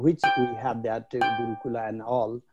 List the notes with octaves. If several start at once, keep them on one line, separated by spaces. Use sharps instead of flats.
G5
G5